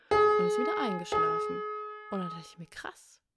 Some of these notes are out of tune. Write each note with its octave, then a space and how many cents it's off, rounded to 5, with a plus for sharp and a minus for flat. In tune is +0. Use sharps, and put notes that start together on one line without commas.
G#4 +25
G#4 +30